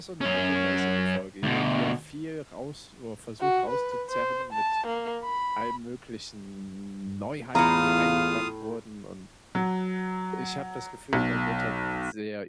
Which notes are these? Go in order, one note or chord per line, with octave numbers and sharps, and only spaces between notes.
F#2 C#4
D2 B2
F#4
B4
C5
A5
A#3
B5
E2 A2 F4 F5 A#5 D#6
F#3
B1